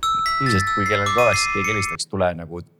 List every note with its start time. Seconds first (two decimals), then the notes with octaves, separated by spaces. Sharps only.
0.03 E6
0.26 B6
0.46 A6
0.67 E6
0.86 C7
1.06 D6
1.18 D#7
1.34 C7
1.64 C#7